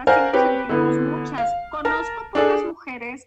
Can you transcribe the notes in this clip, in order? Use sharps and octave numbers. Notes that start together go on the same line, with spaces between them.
A#4 C5 D5 F5 F#5 G#5
C4 G4 B4 C#5
D3 E3 B3
F5
A#4 A5
D4 G#4 A4 D5